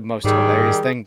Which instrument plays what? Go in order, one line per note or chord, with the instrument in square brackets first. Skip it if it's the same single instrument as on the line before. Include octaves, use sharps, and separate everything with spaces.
[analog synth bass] G#2 [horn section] D#3 G3 [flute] G#4